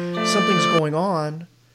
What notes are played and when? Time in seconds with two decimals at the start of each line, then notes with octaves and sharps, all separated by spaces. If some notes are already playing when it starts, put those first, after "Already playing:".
Already playing: F3
0.17 A3 D5
0.57 F3